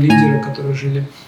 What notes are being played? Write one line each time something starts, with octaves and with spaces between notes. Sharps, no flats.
A2 G#5 A#5